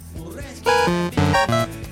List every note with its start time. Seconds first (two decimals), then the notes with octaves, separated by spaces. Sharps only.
0.66 A#4 B4 G#5
0.87 F3
1.17 F#2 D3
1.33 C#5 G5 A#5
1.49 A#2 E5